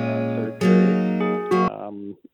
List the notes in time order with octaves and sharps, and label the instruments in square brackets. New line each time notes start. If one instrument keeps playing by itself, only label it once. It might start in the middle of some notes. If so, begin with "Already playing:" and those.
Already playing: [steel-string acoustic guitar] A#2 G#3 C#4 [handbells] C#5
[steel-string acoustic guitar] F#3 A#3 D#4 [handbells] G#4
[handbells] G#4
[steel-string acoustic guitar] F#3 A#3 [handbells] F#4